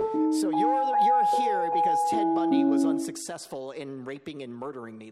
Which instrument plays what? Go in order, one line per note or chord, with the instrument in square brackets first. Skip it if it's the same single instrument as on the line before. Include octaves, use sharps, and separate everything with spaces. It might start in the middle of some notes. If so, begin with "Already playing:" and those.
Already playing: [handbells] A4
D#4
G#5
G#5
B4
G#5
E4
C#4